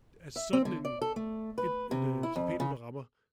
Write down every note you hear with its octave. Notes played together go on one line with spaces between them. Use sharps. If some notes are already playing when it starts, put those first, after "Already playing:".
E5
C4
D3
D5
A4
A3
B4
C3
E4
F2
C#3